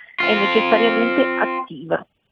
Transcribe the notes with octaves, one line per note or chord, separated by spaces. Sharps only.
C4 F4